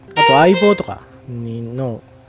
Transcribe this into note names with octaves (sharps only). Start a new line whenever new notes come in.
A#4
C5